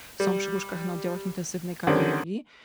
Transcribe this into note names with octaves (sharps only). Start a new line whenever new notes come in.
G3
D3 D#3 G3 C4 C#4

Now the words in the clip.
są przy łóżkach na oddziałach intensywnej kardiologii.